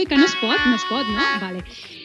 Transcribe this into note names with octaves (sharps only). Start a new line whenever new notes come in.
C#4 F#4
D4
C#4